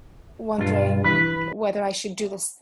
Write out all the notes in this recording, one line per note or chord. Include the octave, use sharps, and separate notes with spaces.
B1 G2 F4
E3 B4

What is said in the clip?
wondering whether I should do this.